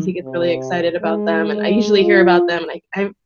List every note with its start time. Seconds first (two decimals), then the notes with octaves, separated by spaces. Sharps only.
0.24 C3
1.01 G#3
1.57 G#3
2.00 F4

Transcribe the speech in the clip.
Mm-hmm. He gets really excited about them, and I usually hear about them, and I, I